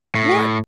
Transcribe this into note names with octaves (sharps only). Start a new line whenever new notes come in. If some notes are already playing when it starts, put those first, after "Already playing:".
A2